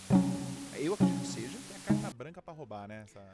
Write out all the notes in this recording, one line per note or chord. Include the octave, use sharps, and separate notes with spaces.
C3 F#3 C#4
C3 F#3 C#4
C#3 G#3 D#4